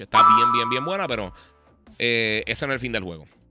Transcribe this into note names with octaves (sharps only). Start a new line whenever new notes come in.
B5 D6 E6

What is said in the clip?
Está bien, bien, bien buena, pero eh, ese no es el fin del juego.